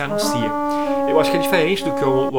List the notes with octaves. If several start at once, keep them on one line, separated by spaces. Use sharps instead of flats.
G#3
D4
D4
C#4
C#4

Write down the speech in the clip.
anuncia. Eu acho que é diferente do que o